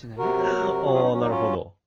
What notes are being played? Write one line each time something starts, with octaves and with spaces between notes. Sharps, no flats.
C3 F#4 A#4
F#3
C3
F#3
F#4
C#4 F4 G#4
D#4
F#3 C#4
D#4
C#4 F4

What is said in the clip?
う。ね。ああ、なるほど。